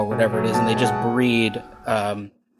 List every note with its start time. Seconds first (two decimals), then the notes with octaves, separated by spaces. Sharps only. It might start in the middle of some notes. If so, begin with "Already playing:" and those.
Already playing: G#5
0.11 B2
0.33 F#3 A3
0.54 B2 A5
0.69 G#5
0.76 G#3
0.84 F#5